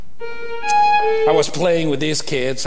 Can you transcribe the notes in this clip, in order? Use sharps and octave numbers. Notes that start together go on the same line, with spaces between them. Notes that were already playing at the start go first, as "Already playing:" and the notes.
A#4
G#5
A4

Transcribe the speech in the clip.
I was playing with these kids.